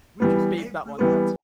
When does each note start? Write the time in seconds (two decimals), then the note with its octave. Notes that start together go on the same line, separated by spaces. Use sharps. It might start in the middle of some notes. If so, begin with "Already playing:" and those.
0.20 E3 G3 B3
0.99 E3 G3 B3